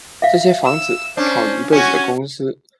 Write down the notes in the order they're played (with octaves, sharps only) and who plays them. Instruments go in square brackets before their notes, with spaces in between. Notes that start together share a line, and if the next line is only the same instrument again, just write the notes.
[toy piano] E5 F5
[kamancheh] E6
[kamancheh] C#4 [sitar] D4 [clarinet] C5
[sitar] C#4 F#4 [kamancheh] C#5 [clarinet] G#5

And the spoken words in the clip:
这些房子靠一辈子的公司